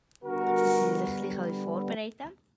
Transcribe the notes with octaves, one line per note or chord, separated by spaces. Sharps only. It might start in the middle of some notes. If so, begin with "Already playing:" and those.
D3 G3 B3 F#4 A#4